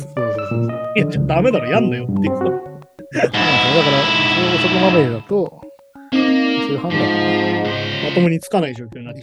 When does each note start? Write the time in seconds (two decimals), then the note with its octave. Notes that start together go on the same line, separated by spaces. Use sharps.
0.17 D5
0.39 E6
0.51 A#2
0.69 D#5
0.98 D3
1.15 C#2
1.37 D#3
1.56 D#5
1.75 B2
2.09 G2
2.27 C4
2.41 F#4
3.34 G#2 E4
6.13 A#3 C4 D#4 D6
6.91 G#2 F3
7.65 C#2 C5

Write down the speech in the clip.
そうそうそう。いや、じゃあダメだろ、やんなよっていう。そうなんですね。だから、もうそういう汚職まみれだと、まあそういう判断もね、まともにつかない状況になっちゃう。